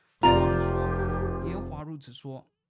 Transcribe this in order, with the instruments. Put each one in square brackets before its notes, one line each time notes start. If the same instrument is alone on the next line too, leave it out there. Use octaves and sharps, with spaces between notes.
[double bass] F1 [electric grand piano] C3 F4 [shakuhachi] G4 [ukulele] D5 A#5